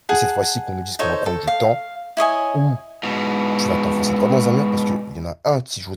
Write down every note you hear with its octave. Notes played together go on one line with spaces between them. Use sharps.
G#4 F#5 A5
D#4 A4 C5 C#5
A4
F5
E4 C#5 D#5 G#5
G#2 B2